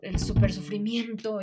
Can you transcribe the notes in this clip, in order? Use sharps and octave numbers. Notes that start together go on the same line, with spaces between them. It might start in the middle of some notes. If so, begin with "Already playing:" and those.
D3
F#2
A3
A2
D3